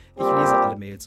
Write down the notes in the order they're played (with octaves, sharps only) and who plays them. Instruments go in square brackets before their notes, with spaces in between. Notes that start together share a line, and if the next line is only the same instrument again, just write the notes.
[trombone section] A#2 G3 C4 G4